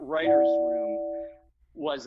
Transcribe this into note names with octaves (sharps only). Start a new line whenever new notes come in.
E4 D5 F#5